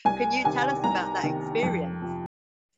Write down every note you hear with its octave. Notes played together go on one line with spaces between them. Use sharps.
C2 G#5
C3 D#3 G#5
C2 A#5
C3 D#3
F2
C3 F3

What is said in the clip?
can you tell us about that experience